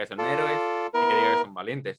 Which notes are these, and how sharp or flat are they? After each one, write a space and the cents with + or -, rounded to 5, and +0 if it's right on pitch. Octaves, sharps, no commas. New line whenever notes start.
F4 +0 A4 +0 D5 -15
B3 +0 E4 +0 A#4 +25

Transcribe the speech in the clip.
que son héroes, ni que diga que son valientes.